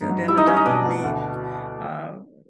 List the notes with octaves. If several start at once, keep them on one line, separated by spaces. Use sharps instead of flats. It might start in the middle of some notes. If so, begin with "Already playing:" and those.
Already playing: G2 B3 D#4
F#3
G3 E4 E5
D#4 D#5
G3 C#4 C#5
D#4 D#5
B2 D4 D5
B2
D2